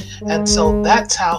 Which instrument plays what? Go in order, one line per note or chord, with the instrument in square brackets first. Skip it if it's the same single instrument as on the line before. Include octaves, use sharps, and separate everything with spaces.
[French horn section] G#3